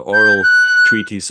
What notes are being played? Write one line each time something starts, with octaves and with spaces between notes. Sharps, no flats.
G6
F#6